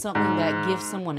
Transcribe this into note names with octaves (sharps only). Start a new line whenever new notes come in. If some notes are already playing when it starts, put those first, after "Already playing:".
G#2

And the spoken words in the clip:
something that gives someone